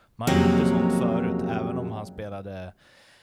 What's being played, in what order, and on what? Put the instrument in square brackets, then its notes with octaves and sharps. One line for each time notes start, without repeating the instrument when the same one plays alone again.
[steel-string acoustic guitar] F2 C3 F#3 G#3 A#3 C#4